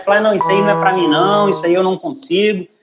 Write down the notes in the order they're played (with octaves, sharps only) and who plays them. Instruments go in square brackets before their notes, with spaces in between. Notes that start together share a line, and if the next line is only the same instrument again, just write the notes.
[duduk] A4
[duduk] E3 [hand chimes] B5
[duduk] D#3